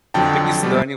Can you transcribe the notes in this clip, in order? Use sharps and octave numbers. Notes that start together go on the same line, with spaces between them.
F2 D3 F#3 G5 A5
B2 G3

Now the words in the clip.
в Дагестане,